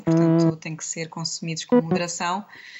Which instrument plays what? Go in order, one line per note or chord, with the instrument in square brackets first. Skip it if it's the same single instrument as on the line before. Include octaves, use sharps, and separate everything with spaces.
[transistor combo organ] E3
B3
F#3